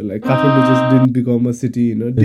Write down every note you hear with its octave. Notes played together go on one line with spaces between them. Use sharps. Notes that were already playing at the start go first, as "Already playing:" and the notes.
C4 D#4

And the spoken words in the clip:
Like Kathmandu just didn't become a city in a day.